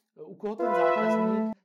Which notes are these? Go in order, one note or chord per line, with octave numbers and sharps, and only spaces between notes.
F4 B4 E5
A3